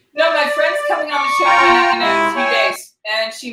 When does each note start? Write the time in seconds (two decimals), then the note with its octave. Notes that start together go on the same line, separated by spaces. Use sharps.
0.17 D5
1.13 C#6 D6
1.45 F4 G5 A#5
2.02 C3 G#3 E4
2.36 C#5 G5 G#5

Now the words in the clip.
No, my friend's coming on the show in a, in a few days, and she